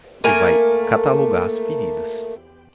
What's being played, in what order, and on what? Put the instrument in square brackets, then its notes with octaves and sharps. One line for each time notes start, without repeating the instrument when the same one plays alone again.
[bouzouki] A3 A#3 A#4 G#5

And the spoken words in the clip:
e vai catalogar as feridas.